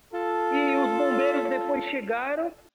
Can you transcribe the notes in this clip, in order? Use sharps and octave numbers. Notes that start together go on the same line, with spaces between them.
F4 A4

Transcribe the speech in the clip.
e os bombeiros depois chegaram